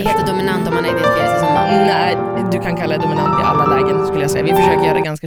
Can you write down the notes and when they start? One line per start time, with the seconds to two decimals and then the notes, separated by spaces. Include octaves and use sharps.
0.06 E2 A4
0.22 E2
0.38 C3
0.55 E3
0.71 F3 A#4
0.87 A#2 C5
1.04 A#2 D5
1.20 A#2 F5
1.37 E3
1.43 A5
1.53 G2 G5
1.69 G3 F5
1.86 G3
2.02 A#2
2.19 A#2
2.35 A#2
2.51 A#2
2.67 F3
2.84 G2
3.00 F3 A5
3.16 G2 A#5
3.26 E6
3.32 E2 D6
3.44 D6
3.49 E2
3.55 D6
3.66 G3 E6
3.82 D3
3.98 G3
4.15 G3
4.31 E2
4.48 G3 G5
4.56 A5
4.63 E2 A#5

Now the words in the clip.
heter dominant Mm. om man identifierar sig som man. Nej, du kan kalla det dominant i alla lägen skulle jag säga. Vi försöker göra det ganska